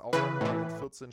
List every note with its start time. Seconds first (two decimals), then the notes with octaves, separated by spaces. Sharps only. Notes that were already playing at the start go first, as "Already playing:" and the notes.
0.13 C#3 E3 B4
0.41 A2 E3